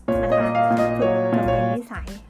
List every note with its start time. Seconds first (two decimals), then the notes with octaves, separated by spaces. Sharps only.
0.08 A#2 C#5
0.32 D#5
0.39 A#3
0.55 F5
0.70 A#2
0.78 D#5
1.01 F#3 C#5
1.32 A#2
1.48 C#5